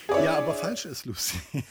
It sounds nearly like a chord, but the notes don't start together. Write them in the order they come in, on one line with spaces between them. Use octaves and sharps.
G#4 D5 C#5 E4 D4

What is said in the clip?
Ja, aber falsch ist, Lucy.